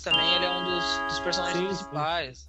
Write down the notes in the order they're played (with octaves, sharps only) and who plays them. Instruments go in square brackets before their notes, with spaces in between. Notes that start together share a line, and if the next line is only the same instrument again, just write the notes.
[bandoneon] C#4 E4 G#4 [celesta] F7 G7